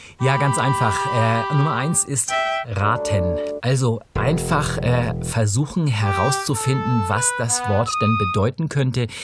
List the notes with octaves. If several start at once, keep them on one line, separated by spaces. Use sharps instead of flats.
G4 B5
E5 G5
F#3 G3 A3 D4
E1
G4
A4
B4
B3
D#6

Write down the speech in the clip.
Ja, ganz einfach. Äh, Nummer eins ist raten. Also einfach äh, versuchen herauszufinden, was das Wort denn bedeuten könnte,